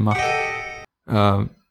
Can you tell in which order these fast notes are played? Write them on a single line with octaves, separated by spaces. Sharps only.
F#5 G4 D#5 A4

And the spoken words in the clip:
macht, äh,